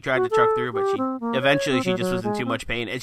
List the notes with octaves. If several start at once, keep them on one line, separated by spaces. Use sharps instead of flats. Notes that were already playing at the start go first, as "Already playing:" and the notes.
F#4
A4
G4
C4
A#3
C#5
C4
F#3
F#3
G#3
C4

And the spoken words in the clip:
tried to chuck through, but she eventually she just was in too much pain, and